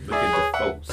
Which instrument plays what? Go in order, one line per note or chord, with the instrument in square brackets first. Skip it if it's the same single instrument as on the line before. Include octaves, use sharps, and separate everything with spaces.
[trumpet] G#4 [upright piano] D5 E5
[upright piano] B4 C#5
E5 F#5